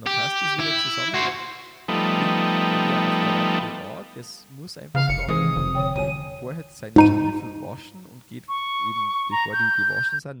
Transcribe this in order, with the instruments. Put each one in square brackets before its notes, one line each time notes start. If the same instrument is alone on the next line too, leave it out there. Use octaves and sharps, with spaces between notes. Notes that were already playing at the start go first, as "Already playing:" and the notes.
[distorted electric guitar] G4
E4
F#4 C5
[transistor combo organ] F3 G3 A3 B3 D#4
[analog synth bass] C#3 [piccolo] F5
[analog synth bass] F#1 [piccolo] C#7
[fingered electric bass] C3 D#3 G#3 [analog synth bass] E3 [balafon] C5 [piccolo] D#6
[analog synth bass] F#1 [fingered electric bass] F2 C3
[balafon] D3 C#5 G5
[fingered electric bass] E1 C2 F2 [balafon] C#5 G#5 [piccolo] D#7
[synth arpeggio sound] G#2 D#4 D#7
[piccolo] C#6
A#5
G6